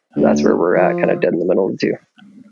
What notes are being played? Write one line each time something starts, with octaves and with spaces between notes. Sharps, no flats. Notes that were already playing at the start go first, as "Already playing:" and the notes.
D2
F3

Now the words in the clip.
that's where we're at, kind of dead in the middle of the two.